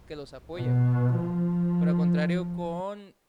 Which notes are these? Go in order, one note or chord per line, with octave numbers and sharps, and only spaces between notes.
B2
F3